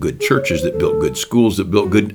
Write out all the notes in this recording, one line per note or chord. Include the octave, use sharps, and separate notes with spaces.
G#4
C#5
C5
C5
A4
F#4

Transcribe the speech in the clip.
good churches, that built good schools, that built good